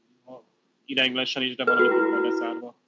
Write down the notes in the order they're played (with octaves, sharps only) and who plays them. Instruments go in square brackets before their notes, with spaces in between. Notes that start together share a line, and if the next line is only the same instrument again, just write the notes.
[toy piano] B4
F#4
E4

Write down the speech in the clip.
ideiglenesen is, de valamiképpen lezárva.